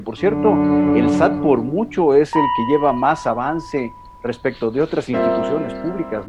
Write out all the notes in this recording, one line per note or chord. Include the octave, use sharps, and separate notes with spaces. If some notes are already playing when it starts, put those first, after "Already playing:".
F#2 D3
A#5 B5
G3 A#3 C4 F4 C5 E5